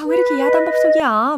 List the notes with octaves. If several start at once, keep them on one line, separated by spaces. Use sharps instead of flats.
B4
D#5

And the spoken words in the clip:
아, 왜 이렇게 야단법석이야?